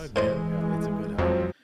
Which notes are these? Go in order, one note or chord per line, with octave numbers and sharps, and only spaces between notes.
A2 E3 G#3 C5 D#5
F2 F3 F#3 C4